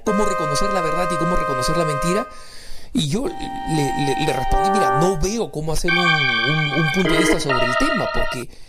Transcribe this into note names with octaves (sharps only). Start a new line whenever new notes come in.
C5 D#5
G5 A#5
D4 G4
G5 C#6 D6 G6
D#4 E4 G#4 A#4 B5 C6
D#5 E5 A#5 F6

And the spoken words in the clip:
¿Cómo reconocer la verdad y cómo reconocer la mentira? Y yo le, respondí, mira, no veo cómo hacer un, un, un punto de vista sobre el tema, porque